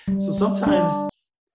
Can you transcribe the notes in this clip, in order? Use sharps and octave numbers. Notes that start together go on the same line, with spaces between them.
G3
G3
D4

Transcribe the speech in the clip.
So sometimes,